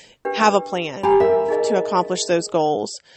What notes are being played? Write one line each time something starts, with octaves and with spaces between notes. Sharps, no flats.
D4 G4 B4
G4 G#5 A#5 B5
A#4 E5
D#4 G#4 D#5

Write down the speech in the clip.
have a plan to accomplish those goals.